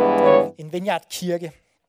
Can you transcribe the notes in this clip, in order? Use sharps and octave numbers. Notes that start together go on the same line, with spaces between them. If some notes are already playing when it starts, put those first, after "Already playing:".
Already playing: G2 E3 G#3 B3
C#5